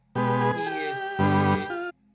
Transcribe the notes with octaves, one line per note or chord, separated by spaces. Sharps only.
B2 G#3 B3 G4
G#4
G4
G2 D3 G3 B3
F4